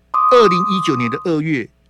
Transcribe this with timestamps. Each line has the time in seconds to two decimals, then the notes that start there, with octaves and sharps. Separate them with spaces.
0.14 C6 D6 D#6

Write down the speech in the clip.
二零一九年的二月